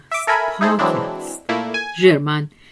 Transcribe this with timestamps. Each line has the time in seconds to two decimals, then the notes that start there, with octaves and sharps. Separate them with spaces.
0.11 E5 D6
0.27 A4 A#4 E5 G#5 B5
0.61 D#4 E4 G#4 A4 C5
0.79 E3 F#3 G#3 C4 D4 E4
1.49 A#2 A3 A#3 E4
1.74 G#5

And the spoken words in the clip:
است پاک است. ژرمن